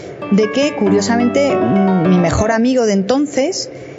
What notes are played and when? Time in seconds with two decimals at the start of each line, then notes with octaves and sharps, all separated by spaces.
0.22 D4
0.43 C#5
0.62 D4
0.86 G2
1.20 E5
1.50 F#4
1.61 E4
1.76 F#5
1.87 A#4
2.05 D3
2.17 C4
2.38 A3